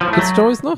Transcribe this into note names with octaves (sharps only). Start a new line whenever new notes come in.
F3
A2
A3
F#3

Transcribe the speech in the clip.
Gibt's Joey's noch?